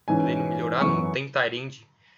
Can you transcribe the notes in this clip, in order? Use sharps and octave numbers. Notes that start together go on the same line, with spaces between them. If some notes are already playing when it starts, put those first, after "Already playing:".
G#2 E3 C#4 G#5
F#2 E3 B3 C#6